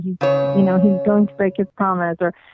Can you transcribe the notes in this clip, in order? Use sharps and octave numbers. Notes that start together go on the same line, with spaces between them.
C#3 C#5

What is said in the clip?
He's, you know, he's going to break his promise, or